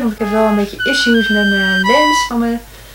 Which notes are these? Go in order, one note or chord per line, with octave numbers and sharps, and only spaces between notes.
G#4
F#6
G6
B5